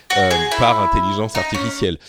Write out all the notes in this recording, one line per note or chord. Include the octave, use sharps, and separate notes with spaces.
F#4
G#4
E4
D#4
C#4